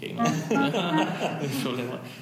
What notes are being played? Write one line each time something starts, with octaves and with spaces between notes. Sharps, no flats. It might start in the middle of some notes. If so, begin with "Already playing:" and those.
A#3
C#4
D#4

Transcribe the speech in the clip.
Nu, nu e problemă.